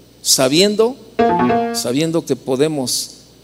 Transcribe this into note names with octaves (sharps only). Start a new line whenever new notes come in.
A#3
F3
B2
A#3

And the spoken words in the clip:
sabiendo, sabiendo que podemos,